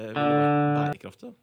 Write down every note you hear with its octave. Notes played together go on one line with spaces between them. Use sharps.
D3